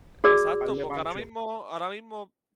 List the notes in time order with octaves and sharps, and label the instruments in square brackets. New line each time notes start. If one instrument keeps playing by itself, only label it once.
[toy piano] F#4 G#4 D5 E6